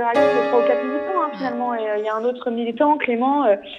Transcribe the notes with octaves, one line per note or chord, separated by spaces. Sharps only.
C#4 G#4 D5